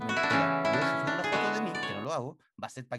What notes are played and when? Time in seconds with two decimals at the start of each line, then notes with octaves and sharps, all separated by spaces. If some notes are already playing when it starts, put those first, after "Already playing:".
Already playing: A3 B3
0.09 F#4
0.16 E4
0.23 D4
0.30 C#3 E3 B3 C#4
0.65 E4
0.73 D4
0.81 C#4
1.07 D4
1.24 G#4
1.32 D3 G#3 B3 F#4
1.75 D5
1.83 C#5